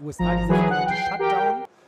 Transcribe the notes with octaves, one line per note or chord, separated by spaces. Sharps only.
G#1 F3 A#5
E3 F#3 G#4 B4
F#5 F#6
G5 C7
G4 A#4 G5